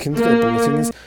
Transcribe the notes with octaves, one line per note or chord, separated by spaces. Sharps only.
A#3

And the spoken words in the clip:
genética de poblaciones